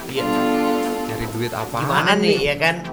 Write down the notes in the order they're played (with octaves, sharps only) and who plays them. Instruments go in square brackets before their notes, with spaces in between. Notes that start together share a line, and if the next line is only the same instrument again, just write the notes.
[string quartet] B2 G3 D4 F4 A4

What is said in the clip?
Iya. Nyari duit apa? Gimana nih ya kan?